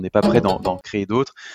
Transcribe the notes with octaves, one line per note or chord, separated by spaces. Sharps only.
G#3 A3 C#4 D4 E4 F4
E2
A4 F#5
C#4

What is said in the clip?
n'est pas prêt d'en créer d'autres.